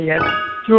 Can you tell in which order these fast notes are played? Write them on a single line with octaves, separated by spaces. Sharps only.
F#6 D#6 C#7 G#6 F7